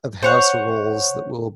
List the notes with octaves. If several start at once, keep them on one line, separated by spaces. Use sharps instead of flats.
C5 C#5 F#5